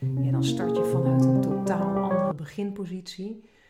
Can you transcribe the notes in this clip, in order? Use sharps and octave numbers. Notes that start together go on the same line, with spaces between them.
C3
C#4
E4
A#3
G#4
C5
C3
C4
G4
G3
G4
G3
G3
G4
C#5